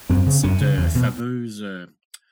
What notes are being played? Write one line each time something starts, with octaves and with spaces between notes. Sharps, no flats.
F#2 C4
C#3
F#2 C#4
C#3
E2
B2